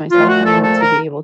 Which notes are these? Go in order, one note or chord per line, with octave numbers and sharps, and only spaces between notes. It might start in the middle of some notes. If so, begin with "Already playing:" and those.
A#2 F3 A3 F4
F#4
A4
A4
A#4